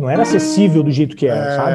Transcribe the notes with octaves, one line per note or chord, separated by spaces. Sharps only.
D4
A#4
D#4